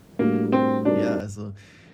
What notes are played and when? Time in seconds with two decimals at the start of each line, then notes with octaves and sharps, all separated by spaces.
0.19 A2 G3 A#3 D4 F#4 A#4
0.52 C4
0.85 G3 C4 D4 D#4 F#4 A#4